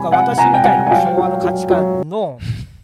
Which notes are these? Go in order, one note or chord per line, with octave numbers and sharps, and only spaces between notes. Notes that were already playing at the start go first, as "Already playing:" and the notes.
Already playing: C3 E3 G3 G#5 B5
C3 F#5 G#5
C3 G#5 A#5
G5
G3 F#5 G#5
G#5
F#3 F5 G5
F#3
F#3
F#3